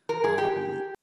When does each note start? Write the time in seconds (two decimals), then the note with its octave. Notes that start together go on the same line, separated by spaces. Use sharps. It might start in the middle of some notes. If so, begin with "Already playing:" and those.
0.09 A#4
0.24 G#4
0.38 G4